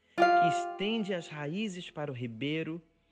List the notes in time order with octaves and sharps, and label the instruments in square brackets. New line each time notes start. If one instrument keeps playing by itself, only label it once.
[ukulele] F4 G4 F5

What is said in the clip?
que estende as raízes para o ribeiro